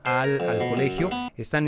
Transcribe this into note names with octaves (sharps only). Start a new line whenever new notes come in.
C5
A#4
F2
B2
F#2
D#2
B3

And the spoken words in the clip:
al, al colegio. Están